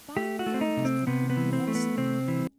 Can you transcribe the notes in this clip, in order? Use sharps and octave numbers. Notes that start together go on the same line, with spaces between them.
A3 G4
F#4
A3
C4
D#4
C3
C4
C3 B3
B3
E3
C4
A3
B3
C3 C4
E3